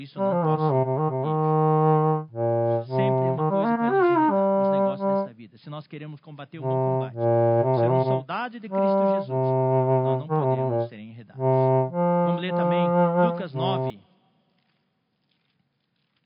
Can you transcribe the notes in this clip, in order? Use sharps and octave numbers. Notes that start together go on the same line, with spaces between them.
G3
F3
D#3
D#3
C3
C3
D#3
C3
D#3
A#2
C3
D#3
G3
A#3
A#3
G4
F4
D#4
G3
G3
C3
A#2
C3
A#2
C3
C3
G3
C3
D#3
C3
C3
A#2
C3
F3
F3
C3